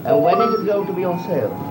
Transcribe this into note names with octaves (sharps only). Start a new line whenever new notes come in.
A#4 E5
F5
G4 D6
E6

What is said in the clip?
And when is it going to be on sale?